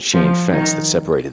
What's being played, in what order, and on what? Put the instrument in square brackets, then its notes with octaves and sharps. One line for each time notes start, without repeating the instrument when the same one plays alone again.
[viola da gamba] F3
D#3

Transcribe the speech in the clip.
chain fence that separated